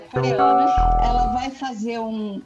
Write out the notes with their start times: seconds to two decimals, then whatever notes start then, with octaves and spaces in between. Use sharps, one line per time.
0.16 C3 G4 B4
0.39 C#4 F#5 D6 E6
0.77 E1